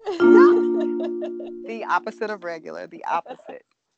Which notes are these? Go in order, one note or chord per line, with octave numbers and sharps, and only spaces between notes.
A#3 D4 F4